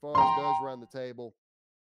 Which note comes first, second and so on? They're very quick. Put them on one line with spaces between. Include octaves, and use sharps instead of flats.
C6 A#5 G5